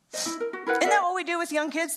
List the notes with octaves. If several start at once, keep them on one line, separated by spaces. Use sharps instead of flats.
C5 D#5
E4
A#4
F#4
E4 A#4 B4 F#5
A#4 D5 E5 F#5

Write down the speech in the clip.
Isn't that what we do with young kids?